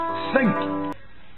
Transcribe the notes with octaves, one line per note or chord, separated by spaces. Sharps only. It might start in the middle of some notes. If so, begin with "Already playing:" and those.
Already playing: E4
G2
E3
E3 D4
G2 E4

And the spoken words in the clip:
think